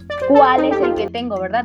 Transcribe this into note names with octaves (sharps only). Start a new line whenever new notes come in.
D5
C5
A4
D#4
G4
F4